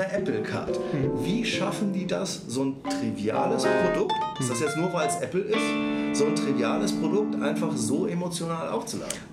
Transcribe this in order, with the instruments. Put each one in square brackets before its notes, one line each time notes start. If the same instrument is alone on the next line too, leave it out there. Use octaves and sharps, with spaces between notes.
[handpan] E3 G3 A3 F#4 G4 D#5
A#3 F4 F#4 B4 C5 D5
C4 C#4 D#4 F4 F#4 A4
D3 E4 C5
[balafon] C#4 D5 G5
[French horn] C3 [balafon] D5 G#5
[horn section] G#3 D#4 [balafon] F4 F#4
[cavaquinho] A5
D#5
D5
C5
F5
F4
[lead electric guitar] A3 D4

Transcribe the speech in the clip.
eine Apple-Card. Mhm. Wie schaffen die das, so ein triviales Produkt, ist das mhm. jetzt nur, weil es Apple ist, so ein triviales Produkt einfach so emotional aufzuladen.